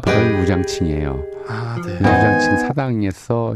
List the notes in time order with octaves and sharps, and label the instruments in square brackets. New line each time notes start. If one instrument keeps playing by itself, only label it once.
[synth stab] F#2 B4 G5 [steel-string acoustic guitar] G4 G#4 D#5
[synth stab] F3
[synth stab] E2 G#2 D#3 [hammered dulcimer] B3 [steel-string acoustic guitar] C4 D#4 [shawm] G#5